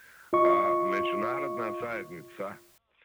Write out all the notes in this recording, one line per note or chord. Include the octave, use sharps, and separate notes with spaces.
F4 D#5 C#6